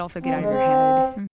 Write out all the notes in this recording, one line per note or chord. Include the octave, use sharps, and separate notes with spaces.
C4
F3
G#3
C4